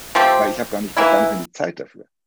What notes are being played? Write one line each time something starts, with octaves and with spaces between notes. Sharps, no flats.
F3 A3 C4 G4
E3 A#3 E4